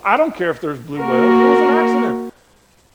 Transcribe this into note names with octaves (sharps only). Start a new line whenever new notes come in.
A#3 F#4 A#4